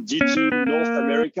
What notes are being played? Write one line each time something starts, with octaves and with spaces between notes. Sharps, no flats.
C#4
C4
B3
A#3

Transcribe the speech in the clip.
DG mm. North America